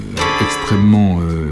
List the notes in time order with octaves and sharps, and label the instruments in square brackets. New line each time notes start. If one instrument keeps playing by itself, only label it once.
[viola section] D3 G#4 [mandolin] C#4 A4 C5 [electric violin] D5 B5